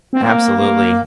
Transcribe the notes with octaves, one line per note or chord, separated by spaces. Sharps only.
C4
A#3
A#3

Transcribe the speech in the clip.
Absolutely.